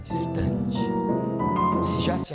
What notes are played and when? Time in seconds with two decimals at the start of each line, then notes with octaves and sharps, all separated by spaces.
0.10 F2 C3 E3 A5
0.42 C2 A#2 G3 B3
0.75 A2 F#3 A#3 A#5
1.08 C3 E3 G#3 C4
1.39 F2 D3 F#3 A3 B5
1.56 C6
1.72 F2 C#3 E3 G#3 C6
2.04 C#3 F#3 A3 C#4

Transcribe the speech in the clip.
distante, se já se